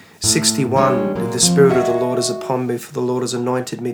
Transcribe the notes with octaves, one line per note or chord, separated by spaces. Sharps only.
A2
G3 G#3 D4 G#4 C#5
A#2 F#3 G#3 A#3
F3 C4
F#4 G#4 D#5 E5 F#5